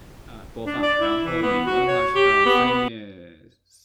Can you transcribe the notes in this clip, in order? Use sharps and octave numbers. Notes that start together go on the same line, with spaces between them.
D4
D5
E4
E3
B3
F#4
C#5
G4
B3
B3